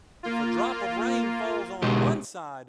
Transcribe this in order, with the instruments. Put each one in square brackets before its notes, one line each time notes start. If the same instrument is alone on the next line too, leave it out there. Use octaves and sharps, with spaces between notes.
[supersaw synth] A#3 F4
[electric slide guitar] B2 G#3 G4